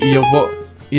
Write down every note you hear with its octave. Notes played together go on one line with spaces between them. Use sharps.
A4
G4
G#5
G#4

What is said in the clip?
e eu vou. E